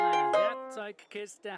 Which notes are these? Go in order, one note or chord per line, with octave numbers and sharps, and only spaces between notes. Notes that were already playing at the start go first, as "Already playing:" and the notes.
Already playing: F4 G#4
G5
C4 D#5